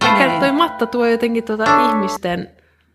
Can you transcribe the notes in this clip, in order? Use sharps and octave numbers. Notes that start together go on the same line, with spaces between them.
A3 F4 B4 C5 G5
D4 A4 C#5 E5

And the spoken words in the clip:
Ehkä niin. toi matta tuo jotenkin tuota ihmisten